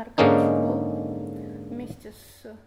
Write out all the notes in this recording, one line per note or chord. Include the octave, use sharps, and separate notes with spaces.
G#2 D3 G#3 A#3 C#4 D#4